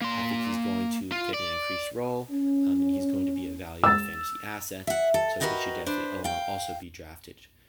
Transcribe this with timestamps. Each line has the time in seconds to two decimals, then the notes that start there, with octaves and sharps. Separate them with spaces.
0.02 A#3 C6
1.12 F4
1.34 D5
2.31 C#4
3.84 E6 A6
4.87 E5 F#5
5.14 A4
5.40 F#4 G#4 A#4 B4 D#5 G5
5.86 D4 B4 C5
6.24 F5 G5